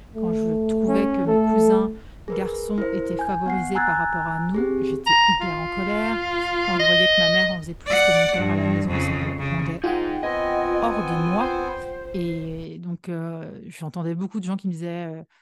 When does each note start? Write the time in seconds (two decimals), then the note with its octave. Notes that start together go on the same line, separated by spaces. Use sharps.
0.16 A3
0.88 C#4
1.27 A3 A4
2.28 G#4 A#4 B4
2.78 E4 A#4 C5
3.19 G#5 G6
3.46 B3 F#5 C7
3.75 G#5 A#5 E6 F#6 G#6 A6
4.54 C4 G4 G#4
5.07 A#5
5.41 F4
6.79 D#5
7.86 D5 F#5
8.37 G2
8.88 F2 C#3
9.39 C#3
9.84 D#4 F4 G#4 F#5 G5
10.23 B3 C4 D#5 G#5
11.41 C5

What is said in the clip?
quand je trouvais que mes cousins garçons étaient favorisés par rapport à nous, j'étais hyper en colère. Quand je voyais que ma mère en faisait plus que mon père à la maison, ça me rendait hors de moi. Et donc, euh, j'entendais beaucoup de gens qui me disaient euh,